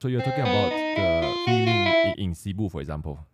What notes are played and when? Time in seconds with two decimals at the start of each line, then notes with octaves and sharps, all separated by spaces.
0.19 C4
0.45 B3
0.70 D#4
0.96 E4
1.22 F4
1.47 F#4
1.66 F4
1.86 E4